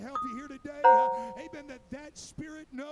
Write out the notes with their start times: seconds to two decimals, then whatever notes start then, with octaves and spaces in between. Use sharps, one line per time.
0.15 D#6
0.84 C5 C#5 F#5 A#5